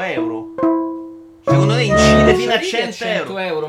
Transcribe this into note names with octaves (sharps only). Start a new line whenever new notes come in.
E4
E4 C5
C#3 E4 C#5
D2 D#5
F#4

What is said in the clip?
euro. Secondo me incide fino a arrivi 100, euro.